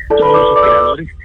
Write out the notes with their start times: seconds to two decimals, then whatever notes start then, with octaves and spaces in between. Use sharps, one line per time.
0.10 E4 A4 D5 A5
0.22 B4 B5
0.34 D5 D6
0.56 D5 D6
0.63 E6
0.67 D5 D6